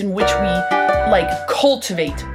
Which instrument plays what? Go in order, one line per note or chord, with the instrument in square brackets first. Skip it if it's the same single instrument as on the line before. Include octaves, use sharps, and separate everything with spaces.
[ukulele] A#4 D5 [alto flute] F#5
[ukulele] D4 G4 G#5
D5